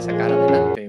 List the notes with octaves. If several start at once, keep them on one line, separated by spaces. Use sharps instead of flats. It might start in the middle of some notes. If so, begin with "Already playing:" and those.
Already playing: A#2 F3
G#3
C#4
F#2